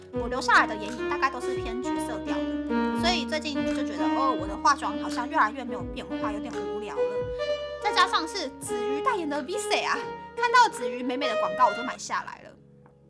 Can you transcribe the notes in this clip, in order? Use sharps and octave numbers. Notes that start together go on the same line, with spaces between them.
B3
D#4
F4
F#4
D#4
D4
A#3
D4
D#4
D4
B3
D4
G#4
B4
D5
A#4
G#4
G#4
A#4
A#4
B4
D#5
F5